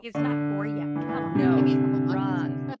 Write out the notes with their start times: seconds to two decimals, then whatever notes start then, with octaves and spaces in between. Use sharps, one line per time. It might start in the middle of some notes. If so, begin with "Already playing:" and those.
0.15 D3
0.96 E3
1.09 E3
1.23 E3
1.35 C3
1.56 D3